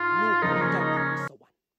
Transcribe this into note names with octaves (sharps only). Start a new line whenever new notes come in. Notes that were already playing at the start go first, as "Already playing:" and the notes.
Already playing: G#2 F4
C#3 F3 A#3 D#4
D#4
C#4
D#4
C#4